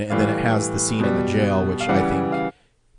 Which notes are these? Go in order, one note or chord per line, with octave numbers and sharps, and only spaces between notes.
A2 E3 G3 F5
B2 G3
F5
C#3 E3 G3 F#5
F5